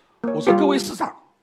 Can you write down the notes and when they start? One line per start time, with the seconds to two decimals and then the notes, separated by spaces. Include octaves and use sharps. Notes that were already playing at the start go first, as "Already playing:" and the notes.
0.24 A#3 C#5
0.47 G3 F4 G4